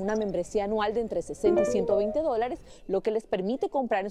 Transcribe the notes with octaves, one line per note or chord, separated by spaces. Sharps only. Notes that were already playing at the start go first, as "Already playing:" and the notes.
F4
D5
B4
A#4
D#5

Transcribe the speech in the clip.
una membresía anual de entre 60 y 120 dólares, lo que les permite comprar en